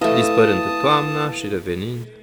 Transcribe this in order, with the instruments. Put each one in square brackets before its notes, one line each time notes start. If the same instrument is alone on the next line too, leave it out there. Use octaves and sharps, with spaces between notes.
[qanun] A3 D#5 [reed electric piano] E4 B4 F5 [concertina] A5 D#6